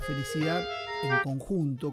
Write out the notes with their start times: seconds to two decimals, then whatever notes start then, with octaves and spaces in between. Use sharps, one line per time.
0.02 G#4 C5
0.28 A#4
0.43 G4 G#4 F5
0.69 E5
0.88 G#4 A#5
1.10 G4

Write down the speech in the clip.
felicidad en conjunto